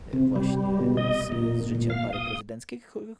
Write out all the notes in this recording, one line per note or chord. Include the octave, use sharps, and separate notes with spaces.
C3
G3
B2
D#5
A#2
A#2
F5
D#6